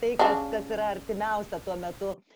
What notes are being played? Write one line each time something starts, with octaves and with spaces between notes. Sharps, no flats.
C#3 D4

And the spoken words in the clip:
tai, kas, kas yra artimiausia tuo metu